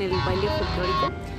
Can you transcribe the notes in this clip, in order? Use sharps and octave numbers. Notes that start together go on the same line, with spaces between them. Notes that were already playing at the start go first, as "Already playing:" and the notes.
C#3
C#2
D#4
E2
D#3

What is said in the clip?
el baile folclórico.